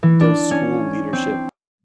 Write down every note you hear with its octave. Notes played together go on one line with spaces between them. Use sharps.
E3
D4
C#4
C4